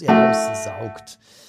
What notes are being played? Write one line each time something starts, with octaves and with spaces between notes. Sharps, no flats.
A3 F#4